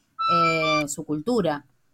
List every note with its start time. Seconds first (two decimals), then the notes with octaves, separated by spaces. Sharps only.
0.18 E6
0.43 D7
0.61 D6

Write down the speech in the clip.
Eh, su cultura.